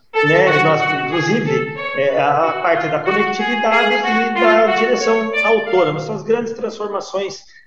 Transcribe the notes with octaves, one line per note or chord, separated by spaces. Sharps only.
A4
F#4
F#4
G#4
A4
C#5
B4
F#4
F4
F#4
G#4
G#4
F#4
F4
F#4
C#5
D5
F5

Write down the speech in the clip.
né? Nós, inclusive, é, a parte da conectividade e da direção autônoma, são as grandes transformações